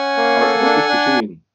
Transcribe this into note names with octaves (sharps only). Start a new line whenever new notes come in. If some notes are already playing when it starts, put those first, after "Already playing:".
Already playing: C#4 F#5 G#5
A#3
A4
D4
D4